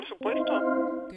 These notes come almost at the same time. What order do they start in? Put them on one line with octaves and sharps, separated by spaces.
C4 D#4 C5 E4 F5